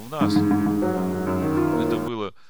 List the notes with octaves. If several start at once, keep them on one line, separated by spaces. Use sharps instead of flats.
G#2
G#2
G#2
G#2
F#3
F#2
F#2
F#2
D#3
F4
A#3
F4